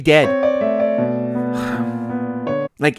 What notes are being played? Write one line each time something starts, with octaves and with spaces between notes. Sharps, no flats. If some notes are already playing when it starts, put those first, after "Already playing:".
C4 C#5
D5
A3 E5
D5
B2
B3
A#2
B3
D3 C#5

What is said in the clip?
dead. like,